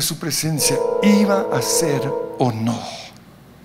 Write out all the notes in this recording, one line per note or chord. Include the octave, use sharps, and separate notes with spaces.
A2 A#4 B4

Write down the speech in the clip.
su presencia iba a ser o no